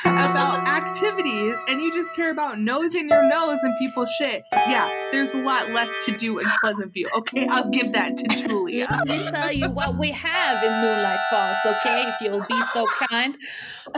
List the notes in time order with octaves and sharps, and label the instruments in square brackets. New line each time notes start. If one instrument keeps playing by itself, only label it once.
[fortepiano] F3 [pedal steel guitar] F#4 [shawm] E5
[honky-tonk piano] E5
[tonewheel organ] G4 A4 D#5 [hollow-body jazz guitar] F#5 G#5
[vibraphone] B3 C#4 F4 B4 E5 F#5
[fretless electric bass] D3
A#1
F2
[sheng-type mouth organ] E5 F#5 G5 A5 F6